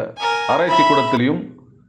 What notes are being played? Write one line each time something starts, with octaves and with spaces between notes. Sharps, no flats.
A#4 G#5
E5 B5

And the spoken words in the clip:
ஆராய்ச்சி கூடத்திலையும்